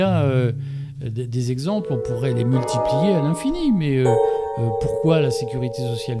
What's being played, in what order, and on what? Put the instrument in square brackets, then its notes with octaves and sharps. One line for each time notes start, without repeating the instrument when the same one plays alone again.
[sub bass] A2
C#3
[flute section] F#4 A4 B4
[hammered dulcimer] D4 D#4 G#4
[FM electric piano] A4 A#4 C#5 G5 A#5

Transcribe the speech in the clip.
a euh, des, exemples, on pourrait les multiplier à l'infini. Mais euh, euh, pourquoi la sécurité sociale